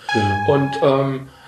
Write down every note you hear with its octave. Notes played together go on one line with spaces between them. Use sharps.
G#5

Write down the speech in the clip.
Genau. Und ähm,